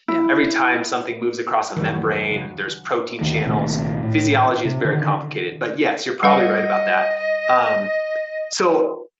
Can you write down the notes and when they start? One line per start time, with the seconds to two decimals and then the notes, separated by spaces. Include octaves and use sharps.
0.08 E4
1.76 B1 F#2 D#3 E3 F#3 G3
2.04 D4
2.30 C#2 F#4
3.21 D2 D#3
3.46 C2 A#2 D#3 A3
4.03 A2
4.65 C3
4.85 D3 D#3
6.23 G3 B4 D#5 F#5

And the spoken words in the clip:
Yeah. Yeah. Every time something moves across a membrane, there's protein channels. Physiology is very complicated. But yes, you're probably right about that. Um, so